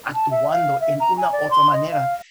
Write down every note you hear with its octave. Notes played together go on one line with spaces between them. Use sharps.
A5
E5
F5
E5
A#5
G#5
D5
C6
D#5
F5